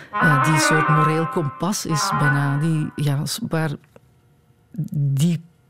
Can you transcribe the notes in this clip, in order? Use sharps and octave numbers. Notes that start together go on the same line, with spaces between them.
G#3
B3
C4
D#4
D#4
D4
G4
C4
C4
G#3
G3
G#3
B3